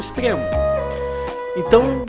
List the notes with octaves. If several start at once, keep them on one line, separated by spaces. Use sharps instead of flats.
D#5
B4
B4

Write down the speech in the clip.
extremo. Então,